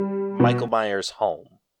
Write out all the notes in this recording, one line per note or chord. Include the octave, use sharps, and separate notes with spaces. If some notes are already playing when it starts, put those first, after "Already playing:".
Already playing: G3
B2